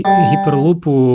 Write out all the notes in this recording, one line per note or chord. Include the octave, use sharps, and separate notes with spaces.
G3